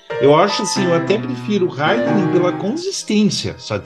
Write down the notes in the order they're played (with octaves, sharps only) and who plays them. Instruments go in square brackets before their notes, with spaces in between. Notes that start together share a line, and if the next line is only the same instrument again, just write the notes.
[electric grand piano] A#4 C5 D5
A5 B5 D#6
C3 C4 E4 A6
B2
A#2 D5
C3 D#3 F#4 G5 G#5